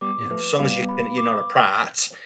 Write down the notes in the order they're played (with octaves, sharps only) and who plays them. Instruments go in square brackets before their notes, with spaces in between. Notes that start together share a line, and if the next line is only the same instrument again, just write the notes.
[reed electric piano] G3 B3 [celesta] D6
[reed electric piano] F3 A3 [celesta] B4
[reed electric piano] G3 B3 [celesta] F5
[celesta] B5
D6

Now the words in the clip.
yeah. as long as you can, you're not a prat.